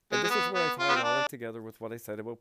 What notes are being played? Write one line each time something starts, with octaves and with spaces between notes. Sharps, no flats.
G#3
G#3
B3
B3
F4
B3
C4
D4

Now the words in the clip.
And this is where I tie it all in together with what I said about